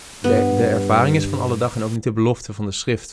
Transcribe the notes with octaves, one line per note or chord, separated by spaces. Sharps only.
G2 B3